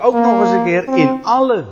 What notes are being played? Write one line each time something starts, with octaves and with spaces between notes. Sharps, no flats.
A#3
C4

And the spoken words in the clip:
ook nog eens een keer in alle